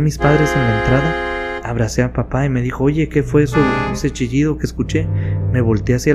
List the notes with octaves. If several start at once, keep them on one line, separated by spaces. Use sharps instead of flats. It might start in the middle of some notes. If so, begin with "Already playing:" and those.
C4 F4 G#4
B2
C3 G#3 D4 G#4
G#1 G2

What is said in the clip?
mis padres en la entrada, abracé a papá y me dijo, oye, ¿qué fue eso, ese chillido que escuché? Me volteé hacia